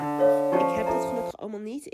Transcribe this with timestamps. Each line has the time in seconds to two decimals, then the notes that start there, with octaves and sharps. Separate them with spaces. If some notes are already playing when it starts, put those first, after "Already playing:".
Already playing: D3
0.19 A4 C#5 F5
0.52 F3 C#4 G4 D5 A5 C#6
0.86 F4 A4 E5 A#5